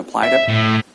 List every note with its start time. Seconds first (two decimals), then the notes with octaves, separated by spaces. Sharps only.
0.23 E5
0.48 A2